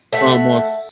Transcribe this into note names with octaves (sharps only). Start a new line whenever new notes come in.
A3 E5 F#5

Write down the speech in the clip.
como